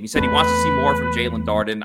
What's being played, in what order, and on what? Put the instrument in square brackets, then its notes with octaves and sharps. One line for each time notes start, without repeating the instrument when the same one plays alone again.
[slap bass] E2 A3 C4 [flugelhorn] B4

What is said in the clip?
He said he wants to see more from Jaelon Darden.